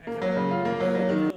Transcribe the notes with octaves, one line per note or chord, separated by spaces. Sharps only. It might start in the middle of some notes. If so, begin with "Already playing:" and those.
A#3
F#3
C#3
F4
A#3
F#3
F#3
D#3